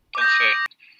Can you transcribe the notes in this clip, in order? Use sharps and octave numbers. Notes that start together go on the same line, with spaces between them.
D6 D#6 G6 A#6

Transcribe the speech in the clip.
Entonces,